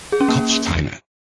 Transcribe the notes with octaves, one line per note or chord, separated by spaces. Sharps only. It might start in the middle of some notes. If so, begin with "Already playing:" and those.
G#4
C#4
A#3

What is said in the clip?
Kopfsteine.